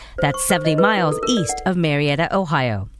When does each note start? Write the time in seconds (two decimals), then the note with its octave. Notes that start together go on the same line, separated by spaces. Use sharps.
0.18 C5
0.34 C#6
0.50 C5
0.65 D#5
0.78 B4
0.97 E4
1.12 A4
1.23 A#4
1.37 D5
1.49 F#5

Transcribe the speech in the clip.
That's 70 miles east of Marietta, Ohio.